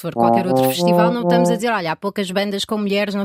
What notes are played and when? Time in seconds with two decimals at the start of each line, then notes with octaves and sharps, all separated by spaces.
0.17 A#2
0.48 C3
0.77 F3
1.22 F3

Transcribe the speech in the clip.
for qualquer outro festival, não estamos a dizer, olha, há poucas bandas com mulheres, não